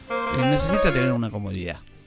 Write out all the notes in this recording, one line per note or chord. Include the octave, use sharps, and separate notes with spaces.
A#3 C5
A#3
A#3
C4
C#4
C#4
D#4 C#5
F4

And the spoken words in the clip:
eh, necesita tener una comodidad.